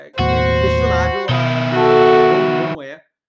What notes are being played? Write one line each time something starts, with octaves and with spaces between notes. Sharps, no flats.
D#2 A2 B3 F#4 C5
B2 D#3 E4
F#4 A4